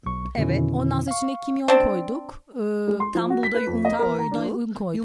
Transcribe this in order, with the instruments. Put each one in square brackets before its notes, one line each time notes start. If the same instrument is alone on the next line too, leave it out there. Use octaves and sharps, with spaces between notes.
[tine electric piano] B1 C#6
F2 B2 D3 D#3 C#4 E4
F5 C#6
[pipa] C4 D4
[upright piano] G#3
C6
F3
F#4
B6
B4
F2
D#5
A#4
A#5
D4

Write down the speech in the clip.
Evet. Ondan sonra içine kimyon koyduk. Ee, Tam buğday un Tam koyduk. buğday un koyduk.